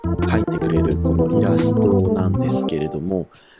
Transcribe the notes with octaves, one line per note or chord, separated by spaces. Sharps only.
F2 E4
F2 F4
E3 E4
E3 F4
E3 G4
E2 E4
E2
E3 C4
E3 B3
A2
E3
A2
A3
G2
A3
G2
B2 C4
G3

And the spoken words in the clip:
描いてくれるこのイラストなんですけれども、